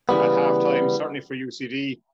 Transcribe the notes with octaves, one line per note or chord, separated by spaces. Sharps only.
C#3 E3 G3 B3